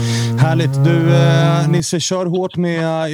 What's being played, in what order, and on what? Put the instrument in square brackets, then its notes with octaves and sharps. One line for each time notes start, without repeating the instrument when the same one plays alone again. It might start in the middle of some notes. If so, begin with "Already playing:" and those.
Already playing: [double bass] A#2
C3
C#3
C#3
D3